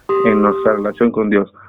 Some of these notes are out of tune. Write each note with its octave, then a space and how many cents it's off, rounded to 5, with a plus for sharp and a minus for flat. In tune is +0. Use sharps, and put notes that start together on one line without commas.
G4 +0 C6 +15 D#6 +0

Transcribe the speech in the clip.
en nuestra relación con Dios.